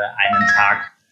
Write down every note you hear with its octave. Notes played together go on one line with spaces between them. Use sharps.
F5
E6
A#6
G#6
B6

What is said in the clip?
einen Tag